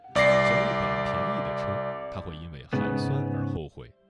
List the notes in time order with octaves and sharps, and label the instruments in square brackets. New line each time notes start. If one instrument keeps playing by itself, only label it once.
[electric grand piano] C2 D5 D6 A#6 C7
[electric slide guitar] G#2 C#3 B3